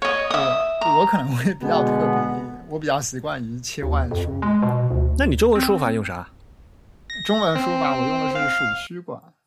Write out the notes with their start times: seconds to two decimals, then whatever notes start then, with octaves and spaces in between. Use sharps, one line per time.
0.02 C#5 D#5
0.31 E5 D#6
0.81 A#5
1.62 B2 D3 G#3 B3
3.82 D#2
4.11 F2
4.42 G#3
4.63 B2
4.90 D2
5.55 C4
7.10 A#6
7.56 C4
8.35 F5